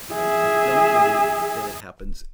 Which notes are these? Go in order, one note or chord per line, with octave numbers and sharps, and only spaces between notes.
G#4 E5